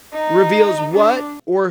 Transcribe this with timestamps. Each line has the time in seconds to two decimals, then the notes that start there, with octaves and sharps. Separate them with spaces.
0.13 D#4
0.95 D4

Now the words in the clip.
reveals what or